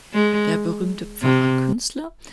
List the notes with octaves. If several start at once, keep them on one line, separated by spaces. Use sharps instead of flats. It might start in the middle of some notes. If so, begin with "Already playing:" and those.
G#3
C3